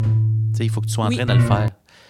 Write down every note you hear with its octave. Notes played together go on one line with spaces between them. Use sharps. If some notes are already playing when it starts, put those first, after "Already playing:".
Already playing: A2
B2
A#2
A2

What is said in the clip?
Tu sais, il faut que tu sois en train de le faire.